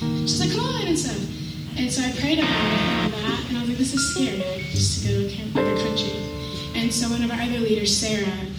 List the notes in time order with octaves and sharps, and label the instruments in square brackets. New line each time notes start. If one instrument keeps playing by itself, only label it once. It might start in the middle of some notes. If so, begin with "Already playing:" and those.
[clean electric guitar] D#3 A#3
[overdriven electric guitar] F3 D#4
[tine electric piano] F6
F#4
C#5
C#7
G2
F2
A2
[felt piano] D4 A4 C5